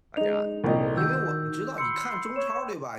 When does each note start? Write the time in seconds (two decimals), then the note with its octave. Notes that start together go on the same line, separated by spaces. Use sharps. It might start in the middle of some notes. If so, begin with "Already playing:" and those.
0.17 G#3 D#4 F7
0.64 C2 A#2 D#5
0.97 D#3 F#4 E6 G6
1.78 B5 C6 E6 C#7
2.36 C#5 E7